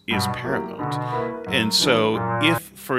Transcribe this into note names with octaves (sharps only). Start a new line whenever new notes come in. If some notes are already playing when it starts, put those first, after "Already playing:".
G2 B2
F#3 A#3 E4 G4
B2 D3
A#3 E4 B4
F#2
E3 G3 B3 D4
F#2 A#2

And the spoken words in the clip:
is paramount. And so, if, for